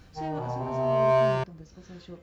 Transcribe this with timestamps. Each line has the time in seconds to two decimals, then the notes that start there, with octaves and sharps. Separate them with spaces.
0.15 D#3
0.38 B2
0.60 C3